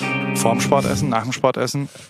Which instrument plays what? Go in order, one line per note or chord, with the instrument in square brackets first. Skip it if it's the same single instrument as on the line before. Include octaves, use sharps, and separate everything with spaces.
[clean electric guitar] C2 C#3 D#4 G4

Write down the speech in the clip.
vorm Sportessen, nach dem Sportessen?